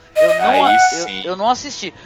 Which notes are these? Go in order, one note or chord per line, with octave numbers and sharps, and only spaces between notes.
D#5
D#5
F#5
G#5
F#5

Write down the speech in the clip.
Eu não, a, eu, eu, não assisti.